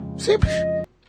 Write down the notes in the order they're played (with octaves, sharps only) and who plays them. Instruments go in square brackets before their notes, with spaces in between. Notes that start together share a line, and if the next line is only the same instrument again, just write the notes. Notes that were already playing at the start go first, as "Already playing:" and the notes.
Already playing: [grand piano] F2 C#3 G#3
C#4
[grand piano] F2 [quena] D#5